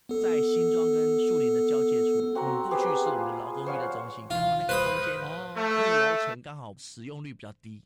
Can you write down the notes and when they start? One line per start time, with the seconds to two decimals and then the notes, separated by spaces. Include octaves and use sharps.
0.09 B3 A4
2.35 C4 F#4 F#5 A#5
2.71 B3 G4 G#4 C5
3.01 F4 G#4
3.66 C5 C#5 F5 F#5
4.30 F4
4.69 B4 C5 B5 D#6
5.56 A3